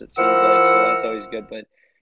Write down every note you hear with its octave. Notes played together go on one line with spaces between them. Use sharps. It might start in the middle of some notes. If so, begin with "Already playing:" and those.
F3 E4 A#4 F#5 E6